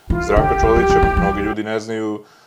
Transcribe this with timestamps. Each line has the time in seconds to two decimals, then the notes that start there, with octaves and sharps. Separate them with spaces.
0.09 E3 F4
0.27 A4
0.36 D3 G4
0.63 E3
0.76 F3
0.90 E3
1.03 E3
1.17 F3